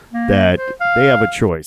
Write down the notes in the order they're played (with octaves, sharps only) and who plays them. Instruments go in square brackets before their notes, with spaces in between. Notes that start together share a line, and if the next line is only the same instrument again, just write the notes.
[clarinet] A#3
C5
F5